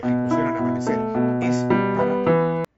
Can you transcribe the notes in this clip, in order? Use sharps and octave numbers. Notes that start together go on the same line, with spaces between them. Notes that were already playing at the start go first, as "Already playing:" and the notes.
B2
E4
B2
A3
B2
B2
G3
B3
E3